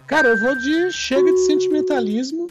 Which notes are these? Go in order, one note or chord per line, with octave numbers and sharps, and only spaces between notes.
G6
F#4